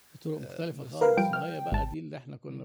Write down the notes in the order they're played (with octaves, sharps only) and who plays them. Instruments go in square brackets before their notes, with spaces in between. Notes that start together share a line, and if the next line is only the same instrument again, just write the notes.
[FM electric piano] A#4 B4 F5
[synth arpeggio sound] F3 G3 D7 [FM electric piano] G5
[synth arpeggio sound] F6
G#1 A5